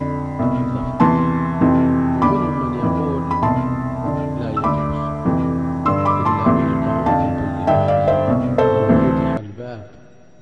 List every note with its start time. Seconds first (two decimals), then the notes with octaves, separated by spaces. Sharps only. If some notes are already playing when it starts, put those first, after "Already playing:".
Already playing: F2 D3 B5
0.39 C2 B2
1.00 E2 C3 E3 A5 C6
1.61 F2 C3 E3
2.22 E2 D3 B5 D6
2.82 F2 E3
3.31 B5
3.42 C2 B2 A5 C6
4.04 F2 D3
4.57 E6
4.64 D2 D3 B5 D6
5.25 F2 C3 E3
5.85 G2 D3 C6 E6
6.05 B5 D6
6.25 A5 C6
6.46 D2 C3 E3
7.06 F2 D3 F5 A5
7.67 G2 D3 E5 G5
7.88 D5 F5
8.08 C5 E5
8.27 C2 B2
8.58 A4 C5
8.89 D2 C3 E3